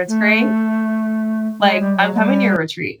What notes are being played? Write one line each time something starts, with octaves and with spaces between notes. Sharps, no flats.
A3
G#3
G3
F#3
G#3
G3